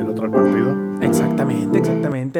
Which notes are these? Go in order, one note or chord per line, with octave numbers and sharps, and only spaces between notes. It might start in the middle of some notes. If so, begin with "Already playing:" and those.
Already playing: A2 F3 A3 F4
G3 D4 G4 C5
G2 E3 G3 A#3 E4
C3 E3 A3 E4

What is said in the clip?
el otro al partido. Exactamente, exactamente.